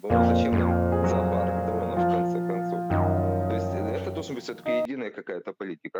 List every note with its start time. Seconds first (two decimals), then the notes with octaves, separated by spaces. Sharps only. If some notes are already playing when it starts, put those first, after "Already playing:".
0.10 F2 A#2 A#3
0.53 F#2
0.57 F2
0.92 G#4
1.04 F#3 F#4
1.97 F3 F4
2.90 F#2 D#3 D#4
4.66 D#4